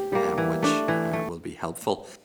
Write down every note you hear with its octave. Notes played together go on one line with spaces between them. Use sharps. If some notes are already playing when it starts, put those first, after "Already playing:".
Already playing: G4
G3 A#3 G4
E3
A3 D4
E3
A3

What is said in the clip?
um, which uh, will be helpful.